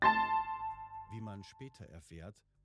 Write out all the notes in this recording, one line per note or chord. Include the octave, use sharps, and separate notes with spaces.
A5 C6 A6